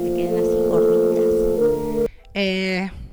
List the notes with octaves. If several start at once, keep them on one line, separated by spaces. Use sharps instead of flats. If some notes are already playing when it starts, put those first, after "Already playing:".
Already playing: A#2 F3 A3 F4
A4
A4
A4
D3 A3 A#4